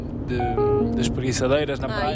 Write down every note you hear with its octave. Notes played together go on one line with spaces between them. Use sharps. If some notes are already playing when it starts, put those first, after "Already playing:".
G1
F#5
G#4
A#3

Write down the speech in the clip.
de, de espreguiçadeiras na Ah, praia.